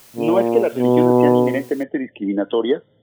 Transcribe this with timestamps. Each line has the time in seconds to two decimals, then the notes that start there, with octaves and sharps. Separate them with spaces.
0.16 A#2
0.75 B2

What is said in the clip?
no es que las religiones sean inherentemente discriminatorias,